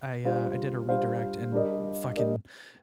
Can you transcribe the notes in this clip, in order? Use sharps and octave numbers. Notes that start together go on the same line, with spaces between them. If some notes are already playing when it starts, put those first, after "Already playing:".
G3 D4 F4 C5 F5
G3 D4 F4 C5 F5
G3 D4 G4 A#4 D#5
G3 D4 G4 A#4 D#5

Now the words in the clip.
I uh, I did a redirect and fucking